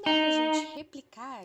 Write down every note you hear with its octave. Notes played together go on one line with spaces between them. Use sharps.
D#4